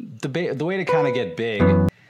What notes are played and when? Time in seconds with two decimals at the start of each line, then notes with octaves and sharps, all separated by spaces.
0.89 B4
1.60 F#2 E3 B3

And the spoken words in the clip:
the ba- the way to kind of get big